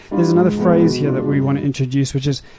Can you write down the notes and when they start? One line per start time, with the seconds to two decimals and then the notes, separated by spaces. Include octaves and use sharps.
0.11 G3 D4 F4
0.34 G#2
0.57 F3 G#3 B3
0.82 B2
1.05 G#3 D4 F4
1.29 G2